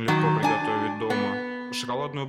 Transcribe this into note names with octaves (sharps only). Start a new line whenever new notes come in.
D#3 F#3
D4 G#5
B3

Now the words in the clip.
легко приготовить дома шоколадную